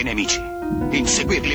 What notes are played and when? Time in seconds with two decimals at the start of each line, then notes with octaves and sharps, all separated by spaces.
0.24 F4
0.62 D#4
0.81 B3
1.07 B3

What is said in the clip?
i nemici, inseguirli